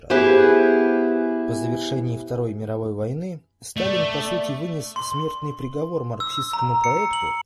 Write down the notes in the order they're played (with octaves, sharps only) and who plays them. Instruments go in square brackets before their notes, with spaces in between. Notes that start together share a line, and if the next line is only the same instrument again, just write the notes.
[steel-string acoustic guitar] B3 E4 G4 G#4 B4 C5
[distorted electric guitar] A3 [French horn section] D5
[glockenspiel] C6
E6
A#5
C#7
F#7